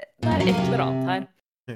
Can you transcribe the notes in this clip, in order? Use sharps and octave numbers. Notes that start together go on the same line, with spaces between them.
A#2
F#2
F#3
A#3
C3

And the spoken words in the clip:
det er et eller annet her.